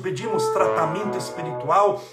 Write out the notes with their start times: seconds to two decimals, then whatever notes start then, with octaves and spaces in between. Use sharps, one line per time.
0.22 A4
0.58 A2
1.00 B2
1.34 B2